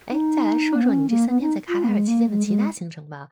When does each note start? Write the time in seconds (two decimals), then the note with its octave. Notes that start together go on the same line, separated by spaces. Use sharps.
0.11 D#4
0.75 A#3
0.82 B3
0.89 C#4
1.09 A#3
1.28 B3
1.42 D#4
1.68 F4
1.84 A#3
1.89 G#3
2.08 A#3
2.28 G#3
2.47 G#3